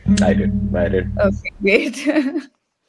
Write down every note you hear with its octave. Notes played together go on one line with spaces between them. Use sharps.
D1 G3 G#3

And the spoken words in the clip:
I did. I did. Okay, great.